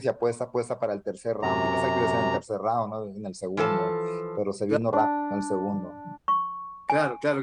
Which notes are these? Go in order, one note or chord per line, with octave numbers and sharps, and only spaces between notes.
F#2 C3 A#5
E3 F3 A4 A5
D4
C#6
G#5